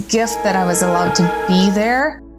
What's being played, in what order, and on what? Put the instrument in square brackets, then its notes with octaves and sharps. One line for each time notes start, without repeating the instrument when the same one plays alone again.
[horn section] A#3 D#4 A4 A#4 G#5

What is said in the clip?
gift that I was allowed to be there